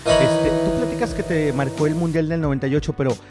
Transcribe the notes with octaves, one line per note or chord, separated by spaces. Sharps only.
D#3 E3 D#4 C#5 B5